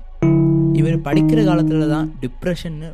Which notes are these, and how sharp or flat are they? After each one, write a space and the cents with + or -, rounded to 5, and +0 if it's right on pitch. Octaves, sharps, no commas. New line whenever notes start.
D3 +0 F#3 -30 E4 +0
D#3 +0 D#4 +0